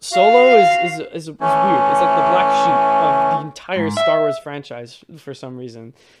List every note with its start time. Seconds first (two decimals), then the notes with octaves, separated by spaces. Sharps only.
0.12 F4 F#4 F5
1.41 E3 A3 C#4
3.76 G#2
3.97 E5